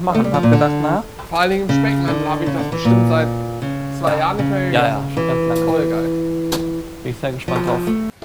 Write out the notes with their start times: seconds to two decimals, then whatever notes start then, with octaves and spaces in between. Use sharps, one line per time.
0.15 A3
0.24 G3
0.34 F3
0.43 A#2
0.53 D3
1.69 C#3
2.08 D3
2.46 C#3
2.59 D3
2.72 E3
2.85 A#2
3.62 C#3
4.39 C#3
5.17 E3
7.48 F3
7.87 A3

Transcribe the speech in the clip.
machen und habe gedacht, na, Vor allen Dingen im Speckmantel habe ich das bestimmt seit zwei Jahren nicht mehr ja, gegessen. ja, schon ganz lange. Voll geil. Bin ich sehr gespannt drauf.